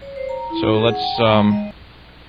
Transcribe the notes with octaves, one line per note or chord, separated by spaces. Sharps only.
C#5
C5
A#5
E4
C#4
G#4
F#5
G5
A#5
G#3
D#5